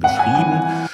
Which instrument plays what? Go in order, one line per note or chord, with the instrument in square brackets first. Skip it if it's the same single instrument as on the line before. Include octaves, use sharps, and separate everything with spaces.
[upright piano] G#1 F#5
G#5
E3 G#5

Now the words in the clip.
geschrieben,